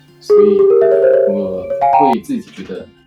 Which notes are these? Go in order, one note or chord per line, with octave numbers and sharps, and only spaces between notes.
G#4
G4
G4
G4
A#4
E5
C#5
C5
C#5
C#5
F5 G#5
G5 A#5